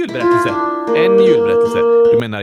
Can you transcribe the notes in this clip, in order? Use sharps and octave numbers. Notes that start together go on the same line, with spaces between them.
E4
F4
E4
D4
A#3
B3
A#3
A#3
B3